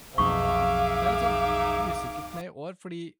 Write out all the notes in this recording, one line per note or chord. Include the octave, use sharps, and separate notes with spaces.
B1 F2 D#4 G#4 E5 F5 C#6 D6